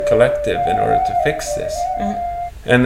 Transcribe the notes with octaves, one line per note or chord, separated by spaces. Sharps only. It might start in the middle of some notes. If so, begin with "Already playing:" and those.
Already playing: D5
F5
F#5
F5
F5
F#5
F5
D#5
D5
D#5
F5
F#5
F5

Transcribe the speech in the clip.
collective in order to fix this Mhm. and